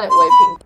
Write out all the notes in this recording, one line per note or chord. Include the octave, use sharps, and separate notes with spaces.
C6
B5